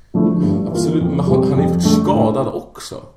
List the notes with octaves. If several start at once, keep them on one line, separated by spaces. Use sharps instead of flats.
D3 F3 A3 E4
G2
E3 A#3 F4
F2
C3 G3
F2
D3 A3
A2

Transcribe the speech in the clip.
Absolut, men han, han har ju varit skadad också.